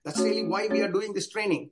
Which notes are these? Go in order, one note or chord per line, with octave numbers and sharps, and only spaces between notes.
A3 C#4 F#4 C#5
A3 C#4 F#4 C#5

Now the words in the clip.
That's really why we are doing this training.